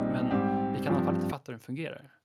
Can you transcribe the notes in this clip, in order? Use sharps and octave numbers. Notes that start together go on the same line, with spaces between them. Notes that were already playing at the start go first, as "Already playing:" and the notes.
Already playing: A#1 A#2 G3 C4 D#4
G#2 G3 C4 G4
G2 F3 C4